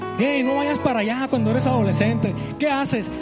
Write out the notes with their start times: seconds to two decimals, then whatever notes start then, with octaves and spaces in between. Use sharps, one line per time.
0.23 E4 B4
1.28 A2 D3